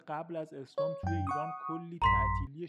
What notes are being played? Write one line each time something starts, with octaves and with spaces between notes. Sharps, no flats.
C#5
F#2 G5
F#5 C#6 D#6
A1 F#2 A#5 C6 B6